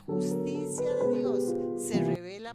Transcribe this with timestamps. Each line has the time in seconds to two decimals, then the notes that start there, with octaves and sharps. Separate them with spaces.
0.08 D3 F#3 B3 A4
0.31 A#4
0.55 A4
0.78 B4
0.89 C5
1.01 B2 G#3 B3 B4
1.13 B4
1.24 G4
1.47 F4
1.93 C3 E3 G3 A#3 F4